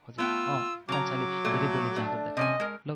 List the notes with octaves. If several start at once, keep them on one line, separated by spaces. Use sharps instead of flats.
A3 B3 F4 G5 E6
C#3 F#3 A#5 D6
A#2 A3
A3 D4
C3 C#4 D#5 G#5
G#3 A#4